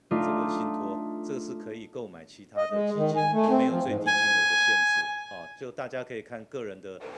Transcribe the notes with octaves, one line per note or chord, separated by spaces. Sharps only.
A3 D4 D#4 F4
D#5
G#3
D#3
G#5
A3
C4
F3
G#2
G#5